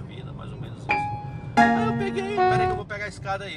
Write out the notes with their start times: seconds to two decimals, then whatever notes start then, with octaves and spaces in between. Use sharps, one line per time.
0.89 G#5 D7
1.57 A#3 F5 G#5 G#6 A#6
2.37 F#4